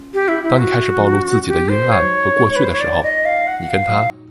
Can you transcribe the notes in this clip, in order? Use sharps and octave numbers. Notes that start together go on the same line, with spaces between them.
G4
E4
E4
F#4
G4
C5
C#5
B4
C5
C#5
D5
D#5
F5
F#5
F#5
F5